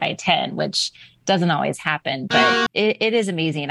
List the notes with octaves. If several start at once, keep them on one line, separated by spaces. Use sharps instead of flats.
A#3 F#4 F#5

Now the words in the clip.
by ten, which doesn't always happen. But it, it is amazing.